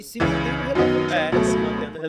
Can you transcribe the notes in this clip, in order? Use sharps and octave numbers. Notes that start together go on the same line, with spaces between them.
C#2 C#3 E3
F#2 D#3 F#3 B3 D#4
C#2 B2 F#3 A3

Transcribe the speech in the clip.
E se mantendo relevante é, ainda e como se um mantendo grupo, né?